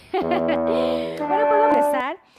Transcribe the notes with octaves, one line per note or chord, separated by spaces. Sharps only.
E2
D4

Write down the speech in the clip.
bueno, pues vamos a empezar